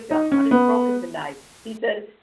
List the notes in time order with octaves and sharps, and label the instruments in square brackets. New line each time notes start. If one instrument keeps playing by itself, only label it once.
[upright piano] D#4
C#4
B3